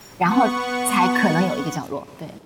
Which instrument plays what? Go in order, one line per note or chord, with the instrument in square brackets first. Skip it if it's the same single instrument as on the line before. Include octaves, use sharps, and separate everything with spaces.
[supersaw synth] B3 F#5 C#6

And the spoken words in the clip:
然后。才可能有一个角落，对，